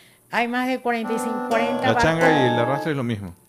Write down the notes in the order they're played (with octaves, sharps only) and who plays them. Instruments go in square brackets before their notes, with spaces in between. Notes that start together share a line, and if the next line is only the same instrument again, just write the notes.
[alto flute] B3 [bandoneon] C4 D4
[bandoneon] A#2 D#3 [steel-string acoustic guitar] D4 B4 C#5
[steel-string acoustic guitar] F3 D#4 A4 [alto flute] D4 [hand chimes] G#5 G#6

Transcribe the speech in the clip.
Hay más de 45, 40 La changa y el arrastre es lo mismo.